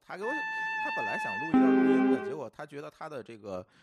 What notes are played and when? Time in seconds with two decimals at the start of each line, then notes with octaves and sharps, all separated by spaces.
0.25 A5
1.54 G#3 C4 G4